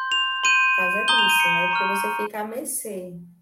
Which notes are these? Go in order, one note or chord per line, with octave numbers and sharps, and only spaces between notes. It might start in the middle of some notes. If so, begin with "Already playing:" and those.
Already playing: C6 G6
F7
C6 G6 D#7
A#5 D#6 G6 G7
F7
D#7
C#7
A#5 C#6 F6